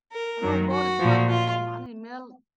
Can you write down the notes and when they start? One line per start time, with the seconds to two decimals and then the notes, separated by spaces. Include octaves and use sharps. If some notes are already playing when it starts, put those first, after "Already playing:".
0.12 A#4
0.41 F#2 D#3 F#3
0.71 F#4
1.00 A#2 F3
1.29 F4